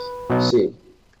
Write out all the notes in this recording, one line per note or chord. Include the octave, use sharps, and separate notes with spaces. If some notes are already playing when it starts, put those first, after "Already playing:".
Already playing: B4
B2 F#3 B3 D#4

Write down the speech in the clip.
Sí.